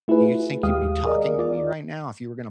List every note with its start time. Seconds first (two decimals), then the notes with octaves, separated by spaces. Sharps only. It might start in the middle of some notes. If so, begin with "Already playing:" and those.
0.08 A3 E4 F4 G#4 B4
0.24 F#4
0.63 D#2 G#3 G4 F5 D#6
1.05 G#4 A#4 D5 D#5
1.39 F4 D5